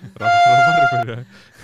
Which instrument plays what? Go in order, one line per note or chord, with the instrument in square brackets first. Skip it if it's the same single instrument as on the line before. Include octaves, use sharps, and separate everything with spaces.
[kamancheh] F5